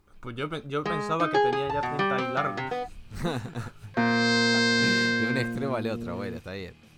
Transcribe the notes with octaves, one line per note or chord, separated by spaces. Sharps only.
G#3
D#4
G#4
G#4
A5
B2
G3
C4
G2
C3
B3
A#2 C5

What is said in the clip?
Pues yo, yo pensaba que tenía ya 30 y largos. de un extremo al otro, bueno, está bien.